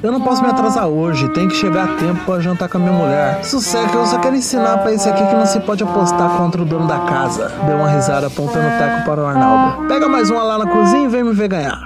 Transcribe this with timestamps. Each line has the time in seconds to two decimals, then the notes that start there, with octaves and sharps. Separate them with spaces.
0.18 C4
1.05 D#4
2.79 G3
3.67 F3
4.55 G3
4.97 G3
5.84 F3
6.72 F3
7.59 G3
8.47 A#3
9.35 C4
9.78 D#4
10.64 F4